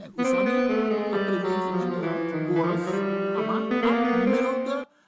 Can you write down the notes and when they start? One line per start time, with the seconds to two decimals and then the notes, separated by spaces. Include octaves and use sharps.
0.18 B3
0.24 C4
0.46 B3
0.68 A3
0.90 G#3
1.13 G3
1.43 F#3
1.72 F3
1.90 F3
2.02 E3
2.33 D#3
2.56 E3
2.63 F3
2.86 F#3
2.92 G3
3.37 A3
3.70 B3
3.82 A#3
4.04 B3
4.27 C4